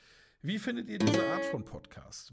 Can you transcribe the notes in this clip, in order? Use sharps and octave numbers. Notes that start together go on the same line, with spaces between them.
A2
D4
C#4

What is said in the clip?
Wie findet ihr diese Art von Podcast?